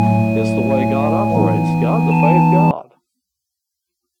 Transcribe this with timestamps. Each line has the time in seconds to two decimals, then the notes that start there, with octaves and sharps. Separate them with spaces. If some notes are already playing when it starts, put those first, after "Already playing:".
Already playing: A2 F#3 A3 G#5
1.31 E3 B3 D#4
2.11 A5